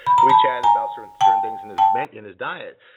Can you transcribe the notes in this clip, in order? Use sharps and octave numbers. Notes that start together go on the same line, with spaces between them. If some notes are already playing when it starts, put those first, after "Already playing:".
B5
A#5
A5 B5
G#5 A#5
G5 A5
G5 A5